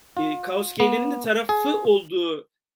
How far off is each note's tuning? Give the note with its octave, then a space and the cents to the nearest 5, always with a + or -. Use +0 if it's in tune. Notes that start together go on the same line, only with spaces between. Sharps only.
F4 +35
B3 -35
G#4 +20